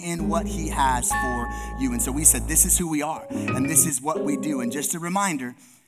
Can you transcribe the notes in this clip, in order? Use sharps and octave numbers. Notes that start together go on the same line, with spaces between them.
A1 G3 G#3 B4
A1 G#5 C#6 A6
C#5
G#2 C#4
C#2 G2 B2 D#6 D#7
C#4 D7
F2 C3
G3 G#3 C4 C#5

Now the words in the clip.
in what he has for you. And so we said, this is who we are and this is what we do. And just a reminder,